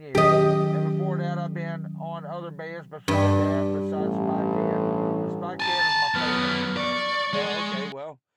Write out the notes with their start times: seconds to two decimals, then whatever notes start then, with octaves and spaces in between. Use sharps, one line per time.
0.15 D#3 F#3 C#4 G4 D#5
3.08 G2
3.96 A1
5.60 G#5 A5 A6
6.14 F#2 B3 F6
6.77 D5 C#6
7.33 G#3